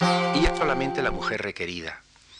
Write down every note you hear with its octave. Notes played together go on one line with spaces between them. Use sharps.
F3 G4 C5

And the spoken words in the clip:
ella es solamente la mujer requerida,